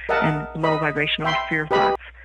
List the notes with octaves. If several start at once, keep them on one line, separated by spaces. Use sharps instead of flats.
A#4 D#5 E5 F#5 A5
D#5 B5
E5 G5 B5 C6
G4 B4 D#5 B5